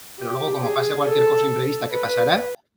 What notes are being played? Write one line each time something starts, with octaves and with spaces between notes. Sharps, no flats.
G4
G#4
A4
B4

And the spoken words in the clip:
pero luego como pase cualquier cosa imprevista que pasará,